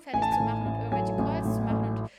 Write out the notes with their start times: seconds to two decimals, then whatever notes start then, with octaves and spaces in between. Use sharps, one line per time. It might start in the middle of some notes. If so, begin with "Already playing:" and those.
0.14 A1 G#5
0.22 A5
0.32 G#5
0.40 A2
0.66 A1
0.92 F#3 G#5
1.18 A1
1.45 A2
1.70 A1